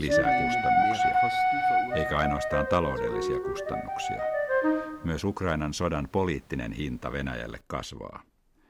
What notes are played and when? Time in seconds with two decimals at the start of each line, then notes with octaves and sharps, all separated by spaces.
0.08 D5
0.24 F#5
0.99 F#5
1.14 F#5
1.91 D#5
2.20 F#5
2.36 D#5
2.51 C5
2.66 C5
2.82 C5
2.96 A#4
3.11 F#4
3.42 G4
3.57 D5
3.65 D#5
3.72 F#5
3.87 G5
4.02 F#5
4.18 D#5
4.32 D5
4.48 C5
4.63 D#4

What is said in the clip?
lisää kustannuksia, eikä ainoastaan taloudellisia kustannuksia– myös Ukrainan sodan poliittinen hinta Venäjälle kasvaa.